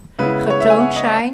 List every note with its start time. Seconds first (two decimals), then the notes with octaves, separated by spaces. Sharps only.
0.19 C#3 G#3 B3 E4 B4
0.50 C#5
0.60 E5
0.70 G#5
0.80 F#5
0.96 D#5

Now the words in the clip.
getoond zijn.